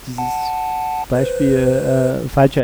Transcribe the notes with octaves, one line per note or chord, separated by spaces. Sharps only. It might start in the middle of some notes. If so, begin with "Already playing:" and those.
F#5 A5
B4 C5